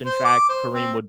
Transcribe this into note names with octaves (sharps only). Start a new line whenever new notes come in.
C5
D6
C5
C4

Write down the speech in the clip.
in fact, Kareem would